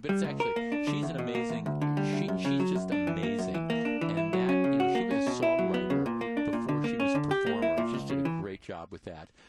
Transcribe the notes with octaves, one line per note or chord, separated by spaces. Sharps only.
G3
C#2
A#4
A#3
D4
D3
E2
B2
A#3
E2
D2
D3
G3
D2
F#2
C#3
F#3
F#2
D4
E3
A#3
F#2
E3
A#3
D4
E3
E4
F#3
C#4
C#3
F#4
A#3
C#4
B2
E4
F#3
B3
C#3
A#2
A#3
D4
A#2
D3
A#3
C#4
D3
G4
A#3
E4
A#2
C#2
C#3
E3